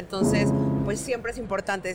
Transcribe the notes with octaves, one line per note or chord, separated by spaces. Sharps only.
F2 C#3 E3 G#3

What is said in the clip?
Entonces, pues siempre es importante.